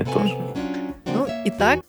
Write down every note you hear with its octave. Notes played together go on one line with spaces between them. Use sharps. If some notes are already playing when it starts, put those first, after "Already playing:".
C3 B3 A4 G5 G#5
F#3 C#4 D4 F4
C#3 F3 A#3 C4 D4 F#4
A#3 C#5 E5
E2 F#4 G#5